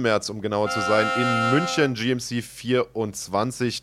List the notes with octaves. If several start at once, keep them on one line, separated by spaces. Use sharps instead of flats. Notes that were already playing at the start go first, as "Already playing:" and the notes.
C4 F5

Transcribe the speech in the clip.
März, um genauer zu sein, in München, GMC 24.